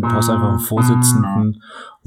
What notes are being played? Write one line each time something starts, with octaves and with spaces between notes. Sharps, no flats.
A#2
B2
G2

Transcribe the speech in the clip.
Du brauchst einfach einen Vorsitzenden